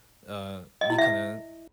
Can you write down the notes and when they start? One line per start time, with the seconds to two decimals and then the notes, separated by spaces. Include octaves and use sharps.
0.81 D#5
0.90 E4
0.98 E5